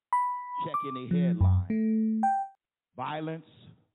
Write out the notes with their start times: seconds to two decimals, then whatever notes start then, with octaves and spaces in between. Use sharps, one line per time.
0.13 B5
0.74 D6
1.11 F3
1.41 F#2
1.70 A3
2.23 G5